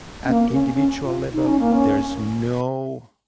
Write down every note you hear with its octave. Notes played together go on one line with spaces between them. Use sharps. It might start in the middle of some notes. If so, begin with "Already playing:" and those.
C#4
A#3
C#4
C#4
F4
D#4
C#4
A#3
C#4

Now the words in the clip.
At individual level, there's no